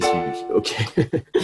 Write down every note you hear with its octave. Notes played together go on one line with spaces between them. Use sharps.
F4 A4 D5 F#5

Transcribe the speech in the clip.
suivie. OK.